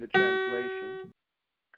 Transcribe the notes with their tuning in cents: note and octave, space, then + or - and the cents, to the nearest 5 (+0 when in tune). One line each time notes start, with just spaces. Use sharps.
F#4 +45